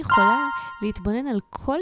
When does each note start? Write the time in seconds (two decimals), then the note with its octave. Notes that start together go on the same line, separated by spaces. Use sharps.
0.10 A#5 C6 F6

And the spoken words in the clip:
יכולה להתבונן על כל